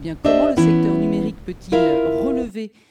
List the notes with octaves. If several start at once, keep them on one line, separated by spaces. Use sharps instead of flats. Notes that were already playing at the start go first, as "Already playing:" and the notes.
D4 G4 C5 D#5 E5
E3 B3 C#4 E4
E4 F4 A#4 E5 F5